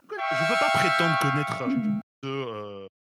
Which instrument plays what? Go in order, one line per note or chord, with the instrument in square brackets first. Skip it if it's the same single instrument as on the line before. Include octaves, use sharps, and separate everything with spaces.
[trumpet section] E5 F5 G5 C#6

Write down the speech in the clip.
Je peux pas prétendre connaître de, euh,